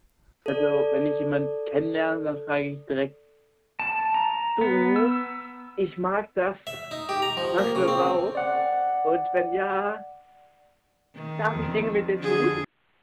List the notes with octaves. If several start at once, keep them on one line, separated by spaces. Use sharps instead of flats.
A4 D5
A5
A#5
B3
E6
E5
D#4
G4
A#5
F3
A#3
C#3
C4
D5 F#5
D#3
F2
D3 G#4